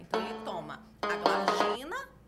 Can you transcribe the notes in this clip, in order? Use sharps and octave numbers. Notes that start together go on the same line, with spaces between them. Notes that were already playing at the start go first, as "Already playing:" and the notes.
A3
G#3
G3
G#3
G#3